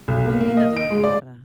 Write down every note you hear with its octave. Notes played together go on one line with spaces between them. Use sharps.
B1
A#3
A#3
D#5
D7
G#3
D5